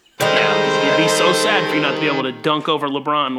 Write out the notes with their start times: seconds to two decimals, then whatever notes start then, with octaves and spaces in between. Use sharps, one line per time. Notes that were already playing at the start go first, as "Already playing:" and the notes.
0.21 D#3 G3 G#3 D#4 A4 C5 D#5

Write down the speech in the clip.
Yeah, it'd be so sad for you not to be able to dunk over LeBron,